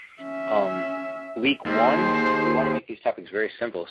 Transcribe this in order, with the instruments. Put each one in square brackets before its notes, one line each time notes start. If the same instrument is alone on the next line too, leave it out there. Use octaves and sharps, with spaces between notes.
[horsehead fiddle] C#4 E5
[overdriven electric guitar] D#2 [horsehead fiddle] G#4 C5